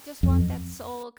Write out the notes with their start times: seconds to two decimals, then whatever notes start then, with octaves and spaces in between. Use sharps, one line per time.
0.23 F2